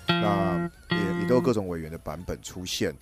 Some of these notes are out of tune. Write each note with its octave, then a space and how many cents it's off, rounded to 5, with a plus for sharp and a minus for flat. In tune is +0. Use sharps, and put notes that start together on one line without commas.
F3 -30
F3 -10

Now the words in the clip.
那也也都有各种委员的版本出现。